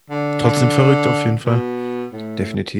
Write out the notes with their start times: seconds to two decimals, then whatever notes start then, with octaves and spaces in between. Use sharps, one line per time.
0.10 D3
0.44 D3
1.46 B2
2.13 A2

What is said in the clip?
Trotzdem verrückt auf jeden Fall. Definitiv.